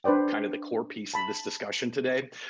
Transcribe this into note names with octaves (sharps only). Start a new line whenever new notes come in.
D4 B4 C5 D5 G5
A5 B5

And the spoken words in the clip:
kind of the core piece of this discussion today,